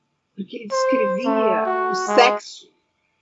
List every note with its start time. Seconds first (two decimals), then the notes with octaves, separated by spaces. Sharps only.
0.72 C5
1.26 A3
1.66 F#4
2.08 G#3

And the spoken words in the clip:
porque ele descrevia o sexo